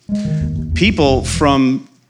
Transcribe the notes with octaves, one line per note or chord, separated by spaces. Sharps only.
G#3
D#3
D#2
D#2
D#2
D#2
E1
E1
E3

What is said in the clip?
People from